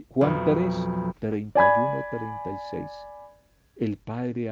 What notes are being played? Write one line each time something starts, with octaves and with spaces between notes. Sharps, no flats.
B1 F2
D5 G#5 B5 G#6